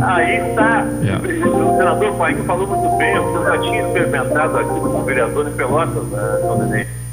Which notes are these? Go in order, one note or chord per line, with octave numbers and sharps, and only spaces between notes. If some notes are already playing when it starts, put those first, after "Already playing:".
Already playing: F2 C3 A#3 F4
F4 F5
C5
A#4
D2 D3 A#3 D4 C5
A#2 G3 C4 F4 C5 C6
G4 G5
F4 F5
C5
D2 D3 A#3
F4 F5
F4 F5
G4 G5
A#4 A#5
G2 F3 D4 F4 C5 C6
A#4 A#5
C5 C6
D5 D6
A#4 A#5
F4 F5
C5
A#4
C3 A#3 F4 C5
A#4
C5
D4 D5
C5 C6
A#4 A#5
G4 G5
D2 D3 F3 C5 C6
D4 D5
C5
A#4
C2 A#2 A#3 D4 F4
C5
A#4
C5
F4 F5
C2 A#2 G3